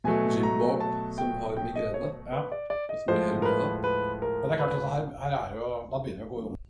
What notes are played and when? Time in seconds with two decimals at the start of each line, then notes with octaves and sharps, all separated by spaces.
0.04 B2 F#3 A3 G#5
0.43 A#5
0.80 A5
1.18 G5
1.57 G5
1.75 D#5
1.94 C#5
2.32 B4
2.52 D5
2.70 D5
2.89 D#5
3.08 A2 F3 G#3 C5
3.42 A#4
3.45 B4
3.84 B4
4.22 A#4
4.59 B4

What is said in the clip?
Jim Bob, som har migrene, Ja. og som blir helbreda. Men det er klart at her, her er jo Da begynner det å gå rundt